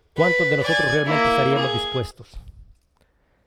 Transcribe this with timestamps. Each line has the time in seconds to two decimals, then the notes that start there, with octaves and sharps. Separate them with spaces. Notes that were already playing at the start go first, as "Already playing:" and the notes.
0.17 B4
0.63 D5 G#5
1.05 A#3 E4
1.57 G#4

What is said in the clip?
¿Cuántos de nosotros realmente estaríamos dispuestos?